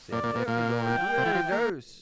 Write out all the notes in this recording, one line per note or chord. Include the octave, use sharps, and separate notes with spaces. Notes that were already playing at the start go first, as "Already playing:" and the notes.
A#2 D5
A#2
A#2
A#2 F5
G5
C3
E3
F3
A#3